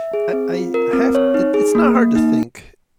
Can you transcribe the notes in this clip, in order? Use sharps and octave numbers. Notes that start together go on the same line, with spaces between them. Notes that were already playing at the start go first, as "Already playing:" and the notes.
Already playing: E5
G#4
C4
F4
A#4
C4
C#5
D#4
G#4
A#3
A#3
D#4